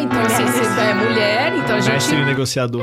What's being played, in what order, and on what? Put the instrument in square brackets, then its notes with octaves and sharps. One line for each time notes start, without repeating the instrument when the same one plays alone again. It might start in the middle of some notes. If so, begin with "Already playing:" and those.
Already playing: [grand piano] B2
[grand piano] A2 [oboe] E4
[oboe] F#4
[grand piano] B2 [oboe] E4
[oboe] C#4
[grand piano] A2 [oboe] E4
[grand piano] B2
[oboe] F#4
[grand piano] A2
[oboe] C#5
B4
[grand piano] A2
B2
C#3
B2
A2
B2
[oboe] B4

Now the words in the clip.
Então, assim, Mulheres. assim, você é mulher, então a Mestre gente. negociador.